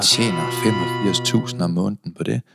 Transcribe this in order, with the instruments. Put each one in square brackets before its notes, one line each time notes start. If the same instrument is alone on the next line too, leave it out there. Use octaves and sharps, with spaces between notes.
[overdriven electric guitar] B2 [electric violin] F4 B5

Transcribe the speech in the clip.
tjener 85.000 om måneden på det.